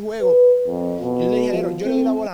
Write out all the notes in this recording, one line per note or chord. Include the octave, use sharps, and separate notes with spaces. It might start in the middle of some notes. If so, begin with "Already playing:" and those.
B4
F2
B2
F3
C4